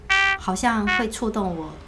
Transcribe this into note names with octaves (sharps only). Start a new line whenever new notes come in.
G4
F#4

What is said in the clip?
好像会触动我